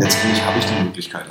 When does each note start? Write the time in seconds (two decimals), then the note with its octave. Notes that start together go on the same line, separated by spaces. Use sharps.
0.05 G2 A3